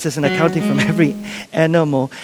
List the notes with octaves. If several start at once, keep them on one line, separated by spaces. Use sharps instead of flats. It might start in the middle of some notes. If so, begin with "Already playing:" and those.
F#3
G#3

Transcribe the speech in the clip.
says, an accounting from every animal,